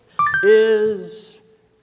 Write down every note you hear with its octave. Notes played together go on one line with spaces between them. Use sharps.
D6
A6
G6